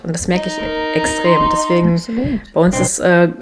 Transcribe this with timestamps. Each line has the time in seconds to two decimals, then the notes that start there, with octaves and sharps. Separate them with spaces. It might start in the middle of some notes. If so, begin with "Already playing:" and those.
0.34 D#4
0.59 A#4
1.25 C6
2.73 B2 C4 D4